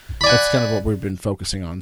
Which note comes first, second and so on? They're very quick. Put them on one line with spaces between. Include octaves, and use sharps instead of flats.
B5 D5 G#5 F#5